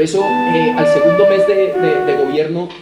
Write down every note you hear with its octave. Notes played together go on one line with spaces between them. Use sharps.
B3 A5
D5
F#4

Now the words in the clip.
eso, eh, al segundo mes de, gobierno